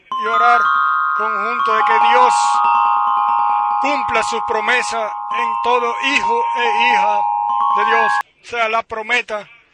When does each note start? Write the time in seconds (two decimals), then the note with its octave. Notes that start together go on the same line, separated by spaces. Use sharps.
0.12 C6
0.26 F6
0.34 D#6
0.43 F6
0.54 G6
0.65 C#6
0.75 D#6
1.59 C#6
1.70 C6
1.80 G#5
1.91 A#5
2.01 G#5
2.22 A#5
2.44 C#6
2.54 D#6
2.64 A#5
2.75 C6
2.85 G#5
2.97 A#5
3.07 C6
3.17 G#5
3.29 A#5
3.39 G#5
3.49 G#5
3.60 A#5
3.71 G#5
5.31 C6
5.39 A#5
6.23 A#5
6.65 G#5
6.77 A#5
6.91 G#5
7.49 C6
7.61 C#6
7.71 C6
7.82 G6
7.91 G#5 G#6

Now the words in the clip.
y orar conjunto de que Dios cumpla su promesa en todo hijo e hija de Dios, sea la promesa